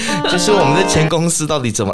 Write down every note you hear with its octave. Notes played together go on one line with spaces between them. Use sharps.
D4
F3
A#3
G#3
C5
D#3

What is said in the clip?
就是我们的前公司到底怎么？